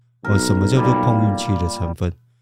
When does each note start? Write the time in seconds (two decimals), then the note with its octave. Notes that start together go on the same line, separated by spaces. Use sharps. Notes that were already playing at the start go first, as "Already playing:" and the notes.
0.24 B1 A#4
0.76 A#2 G3